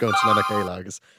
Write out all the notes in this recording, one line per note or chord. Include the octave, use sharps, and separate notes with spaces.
G5 C6 D6 D#6 F6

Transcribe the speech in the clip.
lena chéile agus